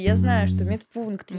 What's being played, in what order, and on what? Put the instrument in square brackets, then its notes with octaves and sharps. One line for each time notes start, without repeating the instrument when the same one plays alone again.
[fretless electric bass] F#2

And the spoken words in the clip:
Я знаю, что медпункт, mm-hmm.